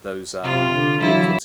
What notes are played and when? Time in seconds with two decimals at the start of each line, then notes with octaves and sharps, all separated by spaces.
0.43 C3 F4
0.72 D3
1.00 E3 F#3 E4